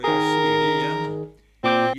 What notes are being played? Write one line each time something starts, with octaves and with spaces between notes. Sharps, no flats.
D#3 G#4 A#4
A#2 C4 D6 G6